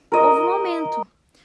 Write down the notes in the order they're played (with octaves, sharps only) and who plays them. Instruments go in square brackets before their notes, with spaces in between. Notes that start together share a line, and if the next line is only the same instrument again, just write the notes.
[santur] A#4 D#5